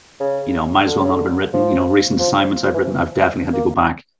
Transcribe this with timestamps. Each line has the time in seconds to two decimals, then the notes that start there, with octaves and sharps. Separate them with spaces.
0.20 C#3
0.87 D3
1.00 C#3
1.12 D3
1.53 F3
2.19 F3
2.63 F3
2.74 E3
3.52 A#3